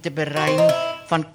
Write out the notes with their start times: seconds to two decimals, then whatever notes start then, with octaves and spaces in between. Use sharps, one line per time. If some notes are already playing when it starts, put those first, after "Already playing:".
0.36 F#4
0.47 C4
0.58 D#4
0.69 E4